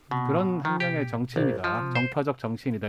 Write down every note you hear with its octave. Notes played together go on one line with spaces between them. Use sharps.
B2
D#3
G4
A#1
F3
C5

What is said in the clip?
그런 한 명의 정치인이다. 정파적 정치인이다.